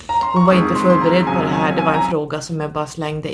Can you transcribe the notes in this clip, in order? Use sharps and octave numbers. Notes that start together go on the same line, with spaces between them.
A#5
C6
C#6
F2 D#3 G#3 D#6
C6
C6
A#5
F2 C#3 F#3 G#5
G#5
G#5
A#5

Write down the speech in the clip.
Hon var inte förberedd på det här, det var en fråga som jag bara slängde